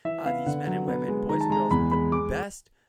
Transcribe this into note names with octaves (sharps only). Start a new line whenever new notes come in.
E3 E5
B3 F5
D3 F#5
F#3
B3
G#3
D#3 A#5
A5
G#3 A#5
E2 B5
G#3 B5
G#3 D6